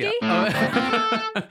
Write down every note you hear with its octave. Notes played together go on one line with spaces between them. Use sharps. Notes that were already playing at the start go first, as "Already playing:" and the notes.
A2
D2 C4
C4 F4
A4